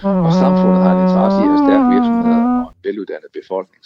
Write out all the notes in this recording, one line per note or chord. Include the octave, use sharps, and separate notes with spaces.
G3
F#3
E3
F#3
G3
D4
C#4
B3
A#3
A#3
B3